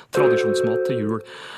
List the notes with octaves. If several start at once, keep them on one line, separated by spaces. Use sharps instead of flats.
F#4 A4 C5